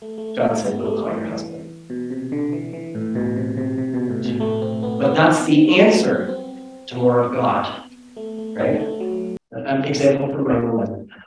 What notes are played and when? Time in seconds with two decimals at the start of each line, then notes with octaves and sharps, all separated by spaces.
0.02 A3
0.18 A3
0.65 B3
0.79 G3
0.85 A3
1.06 E3
1.27 E3
1.90 B2
2.11 C3
2.32 D3
2.53 E3
2.73 E3
2.95 A2
3.15 B2
3.36 C3
3.57 C3
3.78 C3
3.94 B2
4.10 A2
4.25 B2
4.40 A3
4.62 C4
4.83 B3
5.03 B3
5.17 C4
5.30 B3
5.66 G3
5.82 F#3
5.97 B3
6.13 C4
6.29 C4
6.92 B3
8.17 A3
8.38 A3
8.59 B3
8.70 B3
8.79 A3
9.00 F#3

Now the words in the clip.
God said, go call your husband. But that's the answer to more of God, right? An example from my own.